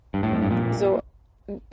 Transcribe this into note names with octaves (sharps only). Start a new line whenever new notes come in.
G2
A2
F2
G2
A#2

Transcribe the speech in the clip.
So,